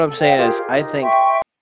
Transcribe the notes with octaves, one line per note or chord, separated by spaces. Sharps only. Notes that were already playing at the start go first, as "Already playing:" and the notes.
A4
C5 D#5 F5 G5
F4 G4 G#4 A#4
D#4 D#5
E5 G5 C6 C#6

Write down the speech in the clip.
I'm saying is, I think